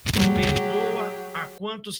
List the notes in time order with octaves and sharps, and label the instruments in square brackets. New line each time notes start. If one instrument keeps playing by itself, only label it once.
[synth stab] A#2 G3 [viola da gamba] F#3 G4 G#4